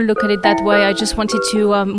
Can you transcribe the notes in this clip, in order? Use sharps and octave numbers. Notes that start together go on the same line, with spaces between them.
A4 C5
E4 E5 G5
A4 C5
D4
G4 B4
D4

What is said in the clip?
look at it that way. I just wanted to um,